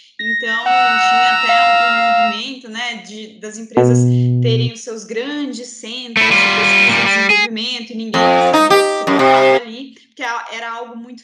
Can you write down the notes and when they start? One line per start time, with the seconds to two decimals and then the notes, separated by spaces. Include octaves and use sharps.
0.19 A#6
0.66 F#5 A#5 E6
1.49 F5
3.77 B2
6.17 A3 E4
6.31 G3 F4
6.88 A#2 G3
7.06 G3
7.30 G#4
8.14 F2
8.54 D#4
8.70 G4
9.07 F#2
9.19 C3